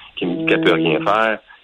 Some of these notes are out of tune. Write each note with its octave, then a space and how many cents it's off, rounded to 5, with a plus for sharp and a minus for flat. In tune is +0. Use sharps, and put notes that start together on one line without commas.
E3 -30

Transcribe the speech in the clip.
qui me dit qu'elle peut rien faire,